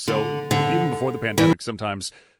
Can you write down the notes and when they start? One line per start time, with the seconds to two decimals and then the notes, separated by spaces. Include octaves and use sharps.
0.08 D3
0.51 D3
1.38 E3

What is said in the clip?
So, even before the pandemic, sometimes